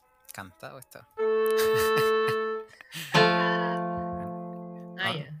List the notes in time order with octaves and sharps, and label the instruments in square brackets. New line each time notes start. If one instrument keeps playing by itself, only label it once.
[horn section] A3 A4
[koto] F3 A3 F4